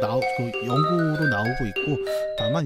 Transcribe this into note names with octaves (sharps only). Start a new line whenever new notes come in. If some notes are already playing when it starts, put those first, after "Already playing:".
Already playing: C5
F#5
G4
D#6
E6
D#5
F#6
C5 F#6
G6
F#5 G#6
G4
D#5
D5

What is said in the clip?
나오 그 연구로 나오고 있고 다만